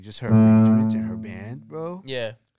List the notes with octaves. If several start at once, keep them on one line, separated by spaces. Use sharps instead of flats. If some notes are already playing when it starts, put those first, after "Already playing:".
A2